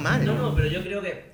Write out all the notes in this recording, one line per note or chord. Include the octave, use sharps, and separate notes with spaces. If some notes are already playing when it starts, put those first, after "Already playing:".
D3 G#3